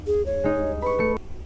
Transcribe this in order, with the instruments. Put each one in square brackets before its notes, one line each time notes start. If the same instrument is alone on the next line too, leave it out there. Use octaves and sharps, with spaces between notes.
[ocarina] G#4
C#5
[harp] G#3 D#4
[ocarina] B4 [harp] B5 C#6
[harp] A3 C#7